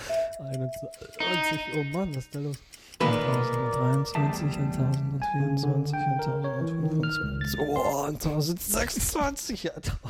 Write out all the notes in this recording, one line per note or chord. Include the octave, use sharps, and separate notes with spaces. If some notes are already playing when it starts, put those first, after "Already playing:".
E5
D#4
A#2 D#3 G#3 A#3 B3 A#4 B4 D5
E2 G3 A3 G#4 E5 A5
G#5
C#3
D3
G5
A#4
C#5
E3
D#3
F6
C#2
A6
C6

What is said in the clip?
21, oh Mann, was ist da los? 1023, 1024, 1025, oh, 1026, ja,